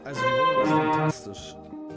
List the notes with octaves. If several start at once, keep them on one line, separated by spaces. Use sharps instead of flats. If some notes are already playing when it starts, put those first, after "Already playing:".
C5
D#3